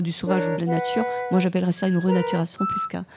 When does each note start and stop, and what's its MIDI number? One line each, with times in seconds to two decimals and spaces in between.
0.26 0.55 62
0.26 0.55 70
0.26 0.55 73
0.66 1.43 71
0.66 1.43 78
1.77 2.05 92
2.07 2.38 70
2.07 2.38 71
2.07 2.38 82
2.58 2.85 88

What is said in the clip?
du sauvage ou de la nature, moi j'appellerais ça une renaturation plus qu'un